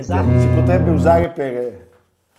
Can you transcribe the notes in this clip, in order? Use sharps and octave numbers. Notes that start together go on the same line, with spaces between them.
F#2
F2 B2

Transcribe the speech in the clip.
Esatto. si potrebbe usare per...